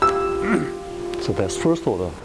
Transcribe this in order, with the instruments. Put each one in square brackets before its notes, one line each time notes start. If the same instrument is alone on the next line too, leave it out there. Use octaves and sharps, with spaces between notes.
[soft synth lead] F4 [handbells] G4 [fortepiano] E6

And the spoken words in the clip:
So that's first order.